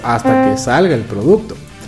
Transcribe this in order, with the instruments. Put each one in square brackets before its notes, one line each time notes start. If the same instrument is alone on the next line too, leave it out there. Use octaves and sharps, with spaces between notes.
[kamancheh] C4